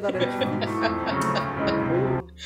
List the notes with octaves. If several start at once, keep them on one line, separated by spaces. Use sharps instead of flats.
B2 G3
G#2
E3 A3
F2
C#3 F#3 A3 C#4
D2
C#3 E3 G#3
C3
F3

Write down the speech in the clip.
da Netflix. Ô,